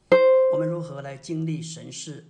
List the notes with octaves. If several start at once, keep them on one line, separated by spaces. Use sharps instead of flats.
C5